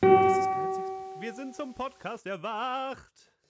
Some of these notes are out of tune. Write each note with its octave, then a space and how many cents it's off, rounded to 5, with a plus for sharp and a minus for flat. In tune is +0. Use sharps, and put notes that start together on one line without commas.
G4 -45